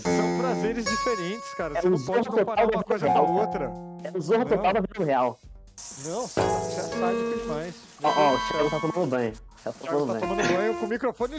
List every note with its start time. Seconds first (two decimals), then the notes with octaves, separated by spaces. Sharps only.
0.05 F2
0.86 C#5
3.06 F3 F5 F#5 G#5
6.37 A1 F#2 E3 G#4
6.92 A#3 C#5
8.04 A3 B5 C#6 G6
10.23 F4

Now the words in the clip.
São prazeres diferentes, cara. É Você não pode comparar total uma da coisa vida com a real, cara. outra. É o zorro Não. total da vida real. Não, você, tá, é sádico demais. Ó, ó, Deus o. Thiago tá tomando banho. O Thiago tá Thiago tá banho. tomando banho com o microfone